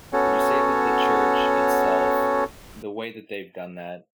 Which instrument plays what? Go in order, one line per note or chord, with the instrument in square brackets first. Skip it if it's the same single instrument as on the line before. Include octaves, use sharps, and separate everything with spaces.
[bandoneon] B3 C#4 F#4 A4 C#5